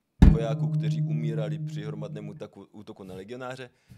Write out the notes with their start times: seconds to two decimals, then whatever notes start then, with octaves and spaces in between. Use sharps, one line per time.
0.22 D3 D#3